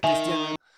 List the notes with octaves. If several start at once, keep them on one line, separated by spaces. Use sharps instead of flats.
D#3 E5 G#5